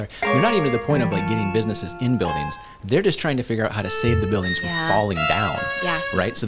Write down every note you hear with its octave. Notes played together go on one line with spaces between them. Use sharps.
G#3 G#4 A#4 C5 C#5 F5 A#5 D6
E3 F3 G3 C4
F4 A5 C#6
C5 G#5
A4
A#6
E5 F5
C#5